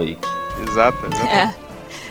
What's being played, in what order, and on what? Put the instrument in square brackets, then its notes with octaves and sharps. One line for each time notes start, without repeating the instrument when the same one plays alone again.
[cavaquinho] C#5
C#5
A4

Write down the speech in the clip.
Wake. Exato, exato. É.